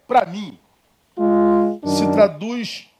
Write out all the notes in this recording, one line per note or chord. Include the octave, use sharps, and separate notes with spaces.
G#3 F4
F#2 D#3 D4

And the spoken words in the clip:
para mim, se traduz